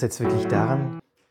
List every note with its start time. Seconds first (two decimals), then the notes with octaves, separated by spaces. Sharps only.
0.24 A2 F#3
0.45 F#3
0.55 E3